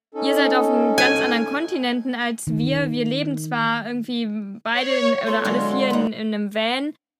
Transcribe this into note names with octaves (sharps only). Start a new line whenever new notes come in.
C#4 D#4 A4
G#5
D#3
C#5
B3 F4 A4 C6
D3 F#3 G#3 F4 F#4
D#2 D#4 B4